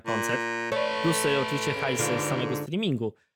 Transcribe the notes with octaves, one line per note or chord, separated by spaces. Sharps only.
A#2
A3 A4 B4 C#5
C#3
G#2 D3 F4